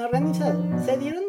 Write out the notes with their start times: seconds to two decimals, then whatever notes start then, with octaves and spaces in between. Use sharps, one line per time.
0.13 E3
0.21 D#3 F3
0.46 D4
0.71 B2